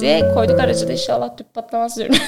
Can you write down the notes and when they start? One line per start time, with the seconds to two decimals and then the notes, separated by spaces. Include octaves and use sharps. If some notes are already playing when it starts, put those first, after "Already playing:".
Already playing: A3
0.21 F#2 C#5
0.48 E3 C5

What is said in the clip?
diye. Koyduk aracı da inşallah tüp patlamaz diyorum.